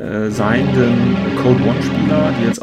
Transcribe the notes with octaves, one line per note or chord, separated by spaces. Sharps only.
F2 C3 G3 C#4